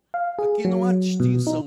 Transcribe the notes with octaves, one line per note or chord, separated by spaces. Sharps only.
F5
G#4
F#3
B2
D#4